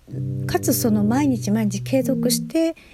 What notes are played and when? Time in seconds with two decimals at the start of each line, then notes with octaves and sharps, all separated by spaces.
0.12 G2 C3
0.62 B2
2.02 E3 A#3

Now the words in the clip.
かつその毎日毎日継続して